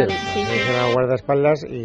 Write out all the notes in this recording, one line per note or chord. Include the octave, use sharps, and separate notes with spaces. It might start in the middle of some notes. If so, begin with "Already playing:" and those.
G4
C4